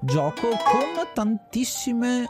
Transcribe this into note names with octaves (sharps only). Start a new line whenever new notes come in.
B4
E4 F#5
E5 G#5
B5
G#4 B4 G#5 C#6
F#5 B5
E4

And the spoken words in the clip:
gioco con tantissime